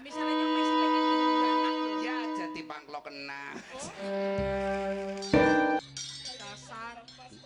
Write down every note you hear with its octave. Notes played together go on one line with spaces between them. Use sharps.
D#4 B4
G3
D4 D#4 A#4 B4 G5